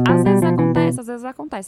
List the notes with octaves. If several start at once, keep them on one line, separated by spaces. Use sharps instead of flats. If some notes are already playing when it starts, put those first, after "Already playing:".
Already playing: B2
F3
G3
F3
E3
E3